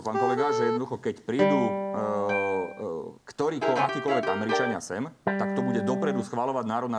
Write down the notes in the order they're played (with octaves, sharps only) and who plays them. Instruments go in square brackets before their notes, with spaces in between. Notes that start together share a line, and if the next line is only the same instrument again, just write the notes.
[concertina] G4
A4
[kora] G3
G5
[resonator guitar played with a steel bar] E4 G4 G#4 A#4
G#2 C#3 A3 C4 C#5 G#5
G4
E4 C#5 F5
G4 A#4
G4 A4 A#4 D5 G5
[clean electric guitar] G3